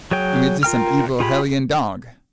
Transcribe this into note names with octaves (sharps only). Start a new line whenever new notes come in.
F#3 G#4 C#5 G5
F4 A#4 G5 F6
F4 G4 G#4 B5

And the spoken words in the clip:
I mean, it's just some evil hellion dog.